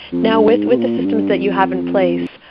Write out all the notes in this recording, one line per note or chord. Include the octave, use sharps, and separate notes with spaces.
F2
G2
G#2
C3
A#2
F2
G2
F2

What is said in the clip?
Now, with with the systems that you have in place,